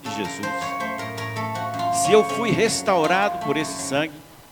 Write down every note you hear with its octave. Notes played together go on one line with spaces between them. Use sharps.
C#3 A4
F#2 A#4
F3 C5
F#2 C#5
A3 C5
A2 A#4
A2 A#4
A3 A4
F3 F#4
F#2
F4
A#3
C#4
F#2
C3 C#4
F2
F#3
A#3
F3 F4
F#2
A3
F#2
F#3